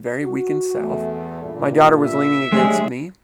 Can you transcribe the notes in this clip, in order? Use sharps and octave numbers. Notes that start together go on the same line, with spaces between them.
F#4
E2 A3
G2 A#2
E5
G#3 D4 G4 G#4 C#5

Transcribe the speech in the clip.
very weakened self. My daughter was leaning against me.